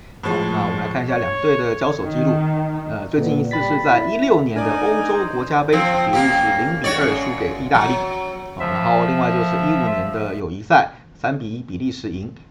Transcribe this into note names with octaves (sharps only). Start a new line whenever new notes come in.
A2 F3 G#3
C#5
D#3
A#2 D3 B3
G3 B5 A6 B6
E4
D4 D#4 A#4 D5 G#5
C5
F3 C4
F#2 A#3 G4
F#4 C#5 D5
F#2
F#3
F3 E5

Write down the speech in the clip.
好，那我们来看一下两队的交手记录。呃，最近一次是在一六年的欧洲国家杯，比利时零比二输给意大利。哦，然后另外就是一五年的友谊赛，三比一比利时赢。